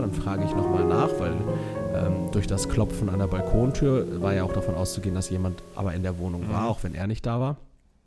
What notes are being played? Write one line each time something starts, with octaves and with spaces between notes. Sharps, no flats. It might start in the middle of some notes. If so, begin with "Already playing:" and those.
Already playing: F#2 D#3 D4 D#4
D#3
D#3 D#4
F4
D#3 F#4
G#4
D#3 C#5
A1
D#3 C5
F1 C#5
C#5
D#3 C5
F1
C#3 B4
F2
F2 B4
A#4
F#3 E5
D#5
G#3
F3
C3 D5
C#5